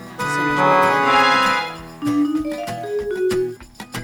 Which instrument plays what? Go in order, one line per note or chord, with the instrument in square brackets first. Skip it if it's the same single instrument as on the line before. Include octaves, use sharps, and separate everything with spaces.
[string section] D3 [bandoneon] B4 D#6
[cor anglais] F#3 [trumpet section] C#4 G#4 C#5
[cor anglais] C4 [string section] F5 G#5
[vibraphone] D4
D#4
D5
F5
G#4
F#4